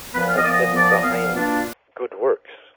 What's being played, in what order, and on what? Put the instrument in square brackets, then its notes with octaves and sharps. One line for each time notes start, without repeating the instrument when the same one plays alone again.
[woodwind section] A#2 F3 B3 B4
F5
D#5
A#2 F3 B3 D5
D#5
A#2 F3 B3 D5
D#5
A#2 F3 B3 F5
B2 A#3 D4 F4